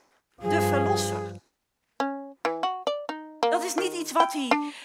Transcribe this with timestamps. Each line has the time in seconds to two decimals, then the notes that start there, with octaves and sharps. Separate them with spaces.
0.42 G2 F3 G#4
2.00 C#4
2.45 E3
2.63 F#4
2.87 D5
3.09 D#4
3.43 A#3
3.78 D#3
4.20 G5
4.51 D4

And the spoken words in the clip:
de verlosser. Dat is niet iets wat hij